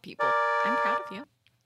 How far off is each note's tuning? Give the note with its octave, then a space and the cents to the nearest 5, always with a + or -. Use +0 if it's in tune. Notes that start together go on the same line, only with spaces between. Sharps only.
A#4 +0 D5 +0 G#5 +0